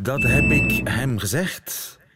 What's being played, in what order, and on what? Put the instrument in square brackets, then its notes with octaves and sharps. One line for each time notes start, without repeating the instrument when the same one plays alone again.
[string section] B1 F2 A2 [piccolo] E7